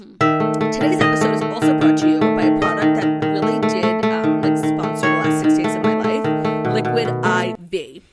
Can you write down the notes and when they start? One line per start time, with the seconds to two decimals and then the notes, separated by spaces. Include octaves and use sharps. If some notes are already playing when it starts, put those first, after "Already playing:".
0.21 D#3 E5
0.40 A3
0.61 A3
0.81 D#3
1.01 D#3 D#5
1.21 A3
1.41 A3
1.62 D#3
1.81 D#3
2.02 D#3
2.21 A3
2.42 D#3
2.62 A3 D#5
2.82 D#3
3.02 D#3
3.22 D#3
3.42 A3
3.63 A3
3.83 A3
4.03 A3
4.24 D#3
4.43 D#3
4.63 D#3
4.83 A3
5.03 D#3 C#5
5.24 D#3
5.44 D#3
5.64 A3
5.84 A3
6.04 A3
6.24 D#3
6.45 A3
6.65 B2
6.85 B2
7.05 B2
7.25 A3